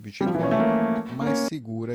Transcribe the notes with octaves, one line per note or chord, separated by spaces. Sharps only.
G3
F3
E3
C#4
A3
A#3
A#3
C#4